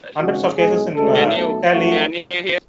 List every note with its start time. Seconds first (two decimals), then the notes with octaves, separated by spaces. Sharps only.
0.20 G#1 F#2 C#3 G#3 F#4
0.57 B1 A2 G#3 G#4
0.95 D2 D3 G#3 A4
1.33 B1 B2 A3 A4
1.71 F#2 F3 A3 F#4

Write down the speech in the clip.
hundreds of cases in you Italy, can you hear?